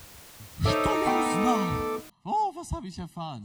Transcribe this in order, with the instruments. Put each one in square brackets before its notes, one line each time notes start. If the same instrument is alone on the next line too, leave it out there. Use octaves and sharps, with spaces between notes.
[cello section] D#4 [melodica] A4 D6 [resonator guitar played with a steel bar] C5 C#5 E5
[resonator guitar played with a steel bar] A3 B3 G5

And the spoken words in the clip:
Что я узнал? Oh, was habe ich erfahren?